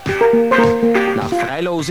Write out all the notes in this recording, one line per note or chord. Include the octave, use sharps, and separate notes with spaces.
G4
A#4
A#3
C5
A#3 A#4
A#3
G4
G4
F4